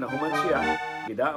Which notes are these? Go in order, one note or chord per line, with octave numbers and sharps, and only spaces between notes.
D3 G5
A5
D3
D#5 G5
D#2
G5
D#3 F#5 A5
D#3